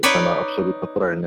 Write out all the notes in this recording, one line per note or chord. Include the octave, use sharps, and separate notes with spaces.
D#4 B4 C#5 D5 B5